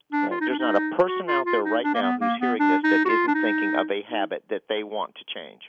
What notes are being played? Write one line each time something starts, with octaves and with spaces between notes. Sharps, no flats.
D4
F4
D#4
D4
D#4
F#4
F4
F4
D#4
D4
A#3
B3
A#3
B3
D4
D#4
F#4
F4
D4
D#4
D#4